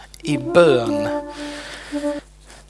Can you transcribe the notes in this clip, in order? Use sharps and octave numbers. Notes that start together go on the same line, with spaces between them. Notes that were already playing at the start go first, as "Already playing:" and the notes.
E4
D4
E4
F4
E4
F4
D4
D4
D4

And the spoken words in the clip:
i bön.